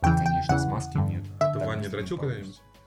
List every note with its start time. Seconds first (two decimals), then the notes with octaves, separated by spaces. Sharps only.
0.03 E2 C#3 E3 G5
0.26 G5
0.49 E2 C#3 E3 F#5
0.95 G2 D3
1.41 D3 E5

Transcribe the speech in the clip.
Ну, конечно, смазки нет. А ты в ванне дрочил когда-нибудь?